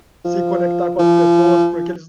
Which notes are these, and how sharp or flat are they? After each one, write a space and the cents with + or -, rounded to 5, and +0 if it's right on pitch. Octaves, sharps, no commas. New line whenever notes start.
F3 -10
F3 -35